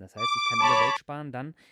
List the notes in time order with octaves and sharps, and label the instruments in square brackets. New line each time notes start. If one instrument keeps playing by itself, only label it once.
[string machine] D6
[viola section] C#5 A5 B5